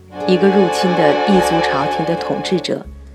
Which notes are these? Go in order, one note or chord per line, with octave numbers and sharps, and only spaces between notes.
D4 F#4 A4 C5 D5 G#5